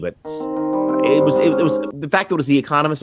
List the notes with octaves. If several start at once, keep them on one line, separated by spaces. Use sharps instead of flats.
D#3
C4
D#3
G3
C4
G3
G#2
G#2
C#4